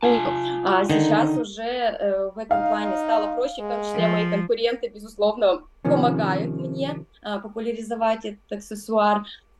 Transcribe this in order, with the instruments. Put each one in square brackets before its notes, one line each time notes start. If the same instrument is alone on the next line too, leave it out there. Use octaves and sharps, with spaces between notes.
[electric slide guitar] F4 G#5 A5
[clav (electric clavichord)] F#4
[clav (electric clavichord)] D3 D#3 [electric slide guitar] D#4
[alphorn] D#4 [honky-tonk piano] F5
[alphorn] G#3
[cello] F3
[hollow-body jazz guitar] C3 D#3 F3 C#4